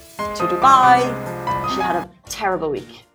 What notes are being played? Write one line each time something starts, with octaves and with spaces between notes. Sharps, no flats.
G#3 C6
F3 D#6
C2 D6
C3 D6
G#3
F3
C2 B5
D#6
C3
G#5